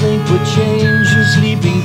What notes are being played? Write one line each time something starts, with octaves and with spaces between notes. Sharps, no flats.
G#4
G#6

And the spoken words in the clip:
linked with changes, sleeping